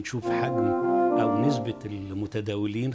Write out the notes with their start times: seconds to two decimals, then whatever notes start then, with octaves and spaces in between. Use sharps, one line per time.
0.24 A#2 F3 C4 F4
0.53 C4 F4
0.81 C3 G3 C4 F4
1.09 A#3 D4
1.37 C3